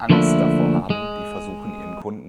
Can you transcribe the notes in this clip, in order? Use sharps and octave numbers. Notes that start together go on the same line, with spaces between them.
D3 F3 A3 A#3 D4 E4
G#3